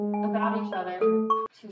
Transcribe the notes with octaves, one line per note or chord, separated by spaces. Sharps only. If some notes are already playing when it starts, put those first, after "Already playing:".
Already playing: G#3
G#5
B5
D5
A3 A4
C#6